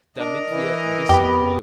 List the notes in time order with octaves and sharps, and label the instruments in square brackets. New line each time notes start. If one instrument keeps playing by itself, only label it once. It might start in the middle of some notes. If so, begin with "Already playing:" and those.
[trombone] D4 [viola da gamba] A#4 D#5
[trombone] E3
[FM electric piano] F2 B5 [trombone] B3 [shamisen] G4